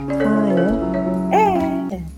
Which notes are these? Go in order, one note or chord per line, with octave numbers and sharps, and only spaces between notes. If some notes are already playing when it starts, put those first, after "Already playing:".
Already playing: C#3
C#4 D5
A4 C#5
E4
B4
E4 A4 C#5
F#3
C#5 E5
F#3
E4
C#4 E5 G5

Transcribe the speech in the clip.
Ah, é?